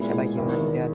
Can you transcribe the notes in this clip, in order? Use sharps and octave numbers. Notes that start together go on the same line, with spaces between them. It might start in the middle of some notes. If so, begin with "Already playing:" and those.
Already playing: A#2 G#3 B3 E4 G#4
E2 D#3 A#3 E4 A#4